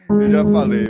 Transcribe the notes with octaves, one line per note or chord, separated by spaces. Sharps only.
G#3
G#3
G#3
G#3